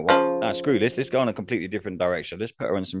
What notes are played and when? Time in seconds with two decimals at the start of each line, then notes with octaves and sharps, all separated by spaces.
0.09 C#3 F3